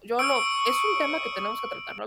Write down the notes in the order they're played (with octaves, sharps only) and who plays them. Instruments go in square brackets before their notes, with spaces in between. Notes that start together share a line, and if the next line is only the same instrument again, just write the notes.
[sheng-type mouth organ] C#6 D#6 [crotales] E6 D7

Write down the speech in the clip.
Yo lo, es un tema que tenemos que tratar, ¿no?